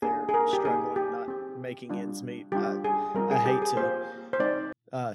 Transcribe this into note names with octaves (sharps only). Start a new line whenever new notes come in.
A#3 D4 G4 G#4
G#4
A#4
G4
A#3 D#4 G4 G#4
G4
C4 G4
G3 D4 F4
G3 D4 F4 G4
G#4
G3 C4 F4 A#4
G#4
G4
G#4
A#3 F4 C5
C5
G#3 C4 D#4 D5